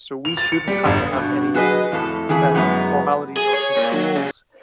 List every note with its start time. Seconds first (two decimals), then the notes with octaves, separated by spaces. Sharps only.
0.25 F7
0.37 A6
0.52 C#7
0.68 G3
0.85 G1
1.13 G2 B2
1.54 F#3 F#4 G#4 A#4 B4 D#5
1.92 F2 A2 A4
2.29 F2 E3 G#4
2.55 F#2 G#3 B3 A#5
3.37 G#4
3.53 C#5
3.77 A#2
3.92 F#3
4.16 C#3